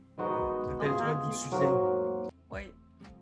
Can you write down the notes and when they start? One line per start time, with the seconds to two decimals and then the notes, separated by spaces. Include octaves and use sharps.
0.18 D#3 G#3 B3 D#4 F#4
0.85 F4 G#4
1.52 G#2 F#3 A#3 F#4 A#4